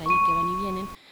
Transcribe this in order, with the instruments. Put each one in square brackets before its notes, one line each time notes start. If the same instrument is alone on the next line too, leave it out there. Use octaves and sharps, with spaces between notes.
[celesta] C#6 D#7